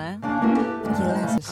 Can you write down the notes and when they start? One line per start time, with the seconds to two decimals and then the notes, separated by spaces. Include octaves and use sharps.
0.22 C#3 A#3 D4
0.41 A#3 B3 C#4 E4 F#4 A#4
0.55 G4 A4 B4
0.83 E2 G2 D3 G#3 A3 D4
1.08 G#3 C5
1.23 C#3 A3